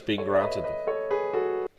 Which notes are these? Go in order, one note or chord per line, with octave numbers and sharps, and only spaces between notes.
A4 C#5
E5
B4 D#5
B4 D#5
A4 C#5
G#4 B4
F#4 A4